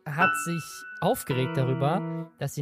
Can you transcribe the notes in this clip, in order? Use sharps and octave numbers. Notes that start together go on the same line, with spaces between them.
E6 F#6 E7
E3 A#4 B4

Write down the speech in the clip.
hat sich aufgeregt darüber, dass sie